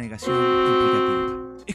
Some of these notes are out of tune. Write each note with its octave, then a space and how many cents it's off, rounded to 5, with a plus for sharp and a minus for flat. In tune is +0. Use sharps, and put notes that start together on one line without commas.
C4 -5 F#4 -10